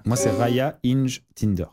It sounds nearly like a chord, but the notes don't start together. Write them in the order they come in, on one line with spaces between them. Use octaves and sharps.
C#5 G4 C#4 C4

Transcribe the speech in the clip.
Moi, c'est Raya, Inge, Tinder.